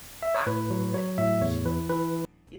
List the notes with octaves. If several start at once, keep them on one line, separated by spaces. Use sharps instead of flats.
E5
C#5
A2 B4
F#3
F#3 C#5
A2 E5
E2 C#5
E3 B4
E3 B4